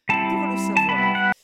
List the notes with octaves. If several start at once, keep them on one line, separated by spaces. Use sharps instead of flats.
G3 C4 E4 A5
A5
G3 B3 E4 B5
F#5